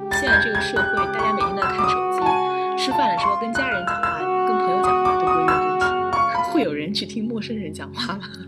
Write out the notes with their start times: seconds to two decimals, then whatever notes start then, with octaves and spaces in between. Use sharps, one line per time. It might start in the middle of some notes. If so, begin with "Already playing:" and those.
Already playing: G4
0.11 A6
0.27 G6
0.33 G4 G#6
0.55 G#6
0.76 F#6
0.97 D6
1.19 C#6
1.40 D6
1.62 F#4 E6
1.78 D6
1.84 D#6
2.21 A5
2.26 G#5
2.91 F4 A5
3.17 C#6
3.23 C6
3.55 F4 F#6
3.71 F6
3.87 E6
4.03 E6
4.19 F#4
4.84 D#6
5.05 D6
5.27 D#6
5.48 E6
5.81 F6
6.12 F4 C#6
6.35 B5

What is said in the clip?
现在这个社会，大家每天都在看手机，吃饭的时候跟家人讲话、跟朋友讲话都不会认真听，会有人去听陌生人讲话吗？